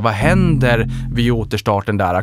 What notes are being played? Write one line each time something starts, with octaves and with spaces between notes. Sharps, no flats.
F1